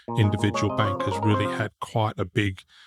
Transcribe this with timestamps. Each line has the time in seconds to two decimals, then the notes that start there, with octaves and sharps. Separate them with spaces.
0.08 A#2
0.24 G#3
0.39 A#2
0.54 G#3 C#5
0.69 C3 D#5
0.80 C5
0.85 F3 C#5
1.00 C#4 C5
1.11 A#4
1.15 G#3
1.22 A#4
1.31 C3 C5
1.45 F3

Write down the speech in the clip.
individual bank has really had quite a big